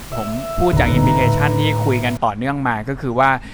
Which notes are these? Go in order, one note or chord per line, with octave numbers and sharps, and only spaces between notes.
E5
D#1 D3 D#4 B4 A#5
A2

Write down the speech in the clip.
ผมพูดจาก implication ที่คุยกันต่อเนื่องมาก็คือว่า